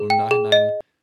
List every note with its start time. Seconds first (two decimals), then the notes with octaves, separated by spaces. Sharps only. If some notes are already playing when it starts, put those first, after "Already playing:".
Already playing: G#4
0.10 G5
0.31 G#4
0.52 D#5